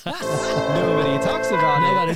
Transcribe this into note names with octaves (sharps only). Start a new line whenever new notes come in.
A1 A3 C5
B4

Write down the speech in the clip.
Nobody talks about nobody it.